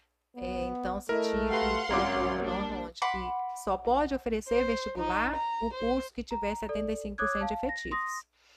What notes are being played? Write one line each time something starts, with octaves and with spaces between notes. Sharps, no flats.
B3
A3 E4 A#4 D#5
F#4 G4 B4 F5 F#5 C6
G#1 F#2 C#4 F#4 A#5 D6
G3 A#3 D4
F#5 B5 C6 D6
C5
D#4
A#5
C5
A#5
A4 D5
C#5 D6 D#6 F#6 G#6
F5 A5
A#6
C6 D#6 A#6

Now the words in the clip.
é, então se tinha que colocou uma norma onde que só pode oferecer vestibular o curso que tiver 75% de efetivos.